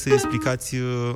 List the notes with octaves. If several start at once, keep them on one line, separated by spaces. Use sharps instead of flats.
G#4
G4
D#4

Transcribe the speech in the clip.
să explicați uh,